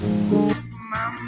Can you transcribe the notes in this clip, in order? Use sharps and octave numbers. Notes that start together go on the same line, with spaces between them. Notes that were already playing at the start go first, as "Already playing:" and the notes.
Already playing: G#2 F3 G#3
D3 G#3